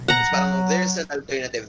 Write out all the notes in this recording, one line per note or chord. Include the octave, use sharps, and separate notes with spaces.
F#5 A#5
F#3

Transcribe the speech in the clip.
yeah. It's parang, there's an alternative.